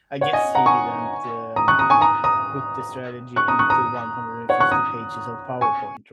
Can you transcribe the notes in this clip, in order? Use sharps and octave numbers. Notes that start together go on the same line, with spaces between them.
C#5 F#5
D#5 G#5
F#5 A#5
G#5 C#6
A#5 D#6
C#6 F#6
A#5 D#6
G#5 C#6
A#5 D#6
A#5 D#6
C#6 F#6
A#5 D#6
C#6 F#6
A#5 D#6
C#5 F#5
C#6 F#6
A#5 D#6
G#5 C#6